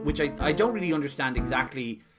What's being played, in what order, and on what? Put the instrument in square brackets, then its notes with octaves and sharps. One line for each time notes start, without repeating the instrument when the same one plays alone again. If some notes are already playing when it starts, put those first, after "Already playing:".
Already playing: [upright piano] A3
[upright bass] D4
D#4
[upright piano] F3 [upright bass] D#4
[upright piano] B2 [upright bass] E4